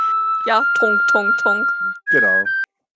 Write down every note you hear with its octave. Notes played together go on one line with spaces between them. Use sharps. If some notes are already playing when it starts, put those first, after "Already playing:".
Already playing: E6
E6
F6
G#6
G6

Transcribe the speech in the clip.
ja, tonk, tonk, tonk. Genau.